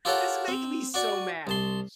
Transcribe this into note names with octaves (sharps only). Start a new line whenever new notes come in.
F4 G4 A4 A#4 C#5 F#5
C4
F#4 D5 C#6
C2 A5 C6